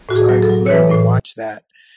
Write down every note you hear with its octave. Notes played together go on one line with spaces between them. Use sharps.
A2 F#4
G#4
F#3
A4
F#3
C#5
E3 B4
A2